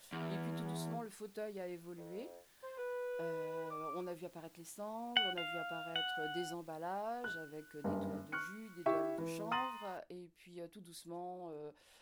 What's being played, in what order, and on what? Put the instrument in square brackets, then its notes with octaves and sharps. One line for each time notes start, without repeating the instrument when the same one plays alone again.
[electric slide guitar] E2
[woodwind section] F2
C5
B4
D6
[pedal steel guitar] F#5
F5
F#5
[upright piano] F#6
F#1 G2
C#6 F6 F#6 C#7
E4 G4 E5 C#6
E3
A#5 C6 D#6 A6 D#7 F#7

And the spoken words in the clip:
Et puis tout doucement, le fauteuil a évolué. Euh, on a vu apparaître les sangles, on a vu apparaître des emballages avec des toiles de jus, des toiles de chanvre, et puis euh, tout doucement, euh,